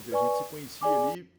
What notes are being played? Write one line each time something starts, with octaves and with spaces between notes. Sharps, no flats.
B4 D5 G#5 C#6
G#4 D5 G#5 D6